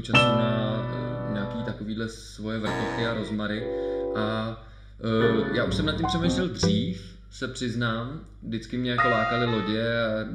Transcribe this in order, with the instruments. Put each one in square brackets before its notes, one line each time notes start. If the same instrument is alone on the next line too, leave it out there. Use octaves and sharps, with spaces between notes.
[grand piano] B2 B3 D5 E6 E7 G7
[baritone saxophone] F#2 [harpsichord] B2 C#4 [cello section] E4 A#4 B4
[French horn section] C#4 F4 G4 B4
[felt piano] C#3 G3 A3 [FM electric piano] D6 F#6 A6
[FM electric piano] B1 G#2 F#3
[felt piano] F#5 C6
B2 C4
[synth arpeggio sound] G2 F3 G4 B4
[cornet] F5 [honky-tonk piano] D#6 A#6
[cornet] A4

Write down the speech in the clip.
času na uh, nějaký takovýhle svoje vrtochy a rozmary a já už jsem nad tím přemýšlel dřív, se přiznám, vždycky mě jako lákaly lodě a